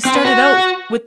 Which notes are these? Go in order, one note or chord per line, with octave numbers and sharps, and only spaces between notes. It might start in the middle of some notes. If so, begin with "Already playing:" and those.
C4
B4
F#4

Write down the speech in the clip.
started out with